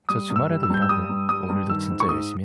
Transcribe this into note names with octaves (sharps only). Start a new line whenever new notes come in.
G3 D#6
G2
E6
G3
E6
G2 G6
E6
G3 D#6
G2
G3 D#6
G2
D#3 E6
G#2
C#6
G#2 D#6